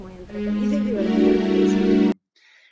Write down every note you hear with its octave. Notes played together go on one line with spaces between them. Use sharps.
G#3
G3 A3 D4 E4 F#4 A#4